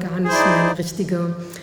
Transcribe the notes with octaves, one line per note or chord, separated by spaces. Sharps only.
D#4 E4 G#4 C5 D5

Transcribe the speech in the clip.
gar nicht mehr eine richtige